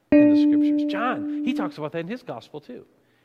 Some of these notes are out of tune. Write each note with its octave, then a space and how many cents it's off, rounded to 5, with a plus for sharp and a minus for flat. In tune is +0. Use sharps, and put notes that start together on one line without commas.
D4 +10